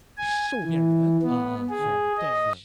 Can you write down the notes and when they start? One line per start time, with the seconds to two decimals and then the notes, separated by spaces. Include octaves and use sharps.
0.17 G#5
0.64 E3
1.22 B3
1.69 G#4
2.17 D#5